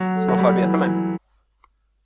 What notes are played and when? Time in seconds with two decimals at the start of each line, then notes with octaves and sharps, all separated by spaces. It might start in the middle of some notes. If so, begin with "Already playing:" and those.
Already playing: F#3
0.15 A3
0.28 F#3
0.39 G3
0.62 E3
0.85 E3